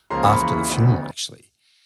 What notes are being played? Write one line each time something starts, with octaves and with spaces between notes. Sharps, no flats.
C#2 C#3 F3 A#3 A#5 C6
B5 C#6
D#2 C#3 E3
D2 D3 F#3 B3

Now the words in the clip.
after the funeral, actually,